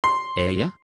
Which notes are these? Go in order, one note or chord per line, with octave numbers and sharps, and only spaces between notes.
C6